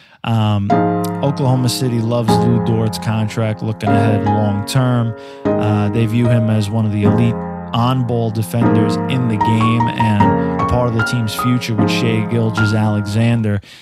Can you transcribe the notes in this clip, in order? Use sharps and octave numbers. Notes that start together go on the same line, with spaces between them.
G#2 F3 G#3 F5
F2 F3 G#3 G#5
C#3 A#3 F5
G#5
G#2 D#3 G#3 D#5
D#5
F2 F3 G#3
G#2 F3 A#3
A#5
C#6
A#5
A#5
F2 C#3 A#3 A#5
C#6
F6
D#6
G#2 F3 G#3
F6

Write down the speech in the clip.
Um, Oklahoma City loves Lu Dort's contract, looking ahead long term. Uh, they view him as one of the elite on ball defenders in the game and a part of the team's future with Shai Gilgeous-Alexander,